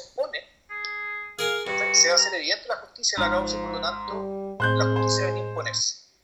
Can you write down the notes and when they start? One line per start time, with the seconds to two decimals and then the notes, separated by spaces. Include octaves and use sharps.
0.70 G#4
1.39 G#4 A#4 F5 G#5
1.67 G2 F#4
2.18 A#5
3.17 G#1 G#2 F3
4.08 G3
4.60 A2 G#3 C4 C5 F#6 G6
4.96 C5 G#5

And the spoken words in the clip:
expone, se va a hacer evidente la justicia de la causa y por lo tanto la justicia debe imponerse.